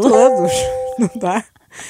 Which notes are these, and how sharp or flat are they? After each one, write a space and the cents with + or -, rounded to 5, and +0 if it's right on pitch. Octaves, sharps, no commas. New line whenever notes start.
C5 -35 G5 +0